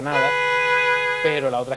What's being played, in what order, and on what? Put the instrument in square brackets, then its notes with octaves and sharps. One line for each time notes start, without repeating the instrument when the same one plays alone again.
[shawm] G#4 [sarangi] B4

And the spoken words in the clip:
nada. Pero la otra